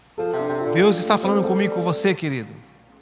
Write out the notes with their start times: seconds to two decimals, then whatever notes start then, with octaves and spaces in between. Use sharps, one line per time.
0.18 F3 A4
0.33 C3
0.39 D4
0.49 C3
0.60 F4
0.66 D3
0.80 G3 F4
1.02 A3
1.23 C4
1.44 A4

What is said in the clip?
Deus está falando comigo, com você, querido.